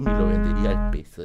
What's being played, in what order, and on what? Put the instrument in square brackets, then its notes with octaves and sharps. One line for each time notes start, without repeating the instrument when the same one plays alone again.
[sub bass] E1 [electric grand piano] G#3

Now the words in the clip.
me lo vendería al peso,